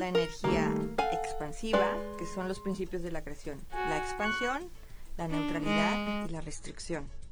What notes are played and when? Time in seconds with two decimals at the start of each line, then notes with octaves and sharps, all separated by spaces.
0.15 A#4
0.44 D#3 G3 A3 A#3
0.98 A4 F5 F#5 G#5
1.73 G#3 B4 D5 C6
3.72 F#4 G#5
4.20 C#6 F#6
5.30 D4
5.63 G#3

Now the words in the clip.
la energía expansiva, que son los principios de la creación. La expansión, la neutralidad y la restricción.